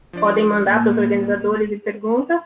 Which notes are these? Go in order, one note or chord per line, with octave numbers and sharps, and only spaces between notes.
F3 D4 D5
A#2 A#3 B3